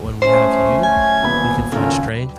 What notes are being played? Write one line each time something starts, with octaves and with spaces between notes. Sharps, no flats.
A3 C#4 G#4 C5
G#5 G#6
D#1 B3 B5
G#1 C#3 C#4 F4 A4 A#4